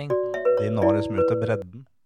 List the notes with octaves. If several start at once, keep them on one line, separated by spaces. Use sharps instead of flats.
F#4 D5
C#5 E5
B4
C#5
E4 D5
B4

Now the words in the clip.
De når liksom ut til bredden.